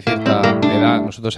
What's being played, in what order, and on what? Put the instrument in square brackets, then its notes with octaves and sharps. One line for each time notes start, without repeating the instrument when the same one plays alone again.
[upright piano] A2 [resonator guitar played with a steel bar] A#3
[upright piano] G3 [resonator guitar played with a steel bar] C4
[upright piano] A2 [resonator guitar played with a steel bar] A#3
[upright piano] A2 [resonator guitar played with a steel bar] D4
[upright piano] D4